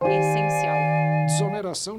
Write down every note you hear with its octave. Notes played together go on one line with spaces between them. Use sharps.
D#3 G4 C5 D5 F5 G#5